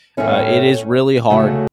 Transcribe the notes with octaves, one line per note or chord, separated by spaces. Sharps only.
A2 A3 C#4 E4
C#3 A3 F#4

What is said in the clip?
uh, it is really hard.